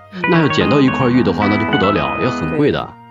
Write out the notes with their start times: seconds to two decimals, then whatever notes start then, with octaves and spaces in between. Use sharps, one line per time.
0.24 B4
0.34 D#3 C#5
0.50 C#5
0.61 G#3 D#5
0.88 E2 C#5
1.14 E2
1.41 B3 E4
1.68 G#3 F#5
1.83 E5
1.95 E4 D#5
2.22 B3